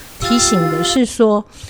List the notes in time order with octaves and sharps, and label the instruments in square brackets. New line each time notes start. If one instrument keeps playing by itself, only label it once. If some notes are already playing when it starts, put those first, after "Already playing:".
[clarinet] F4 [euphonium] G4 [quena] F5 [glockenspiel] E6 A6